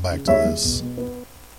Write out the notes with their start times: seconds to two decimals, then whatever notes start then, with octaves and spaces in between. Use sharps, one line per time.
0.10 C#3
0.28 G#3 C#5 E5
0.45 G#3
0.64 B2
0.80 B2
0.97 B3